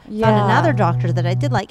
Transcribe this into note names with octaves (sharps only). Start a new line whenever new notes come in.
B2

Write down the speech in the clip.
Found another doctor that I did like.